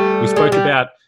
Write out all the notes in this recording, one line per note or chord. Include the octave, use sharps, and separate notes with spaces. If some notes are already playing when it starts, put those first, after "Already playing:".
Already playing: G3 A3
G#3
G3